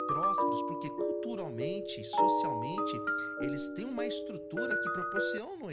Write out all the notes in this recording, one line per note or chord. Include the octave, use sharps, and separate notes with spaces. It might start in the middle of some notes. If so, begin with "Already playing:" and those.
Already playing: D#4 F#4 B4 D5 D#6
D6
D6
D4 F4 A#4 D5 B5
F4 G#4 D5
F4 G#4 D5
G#5
D#4 G#4 B4 D5 A#5
D#4 G#4 D5 D#6
F6
D4 F#4 A#4 D5
D#4 G#4 D5
F4 A#4 D5 F#6
F#6
D#6
D#6
F4 B4 D5 F#6